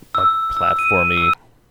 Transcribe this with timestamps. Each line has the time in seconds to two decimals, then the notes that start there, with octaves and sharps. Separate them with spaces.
0.15 E6
0.57 E6
0.79 D#7
1.17 E6